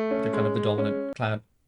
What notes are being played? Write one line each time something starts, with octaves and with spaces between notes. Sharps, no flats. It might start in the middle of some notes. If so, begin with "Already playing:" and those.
Already playing: A3
C#4
G#3
G#3
C#4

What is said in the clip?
they're kind of the dominant cloud